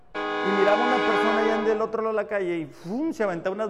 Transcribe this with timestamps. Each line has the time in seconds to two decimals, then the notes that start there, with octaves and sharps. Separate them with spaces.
0.15 D#3 G#3 B3 G#4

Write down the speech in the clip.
y miraba una persona allá del otro lado de la calle y se aventaba unas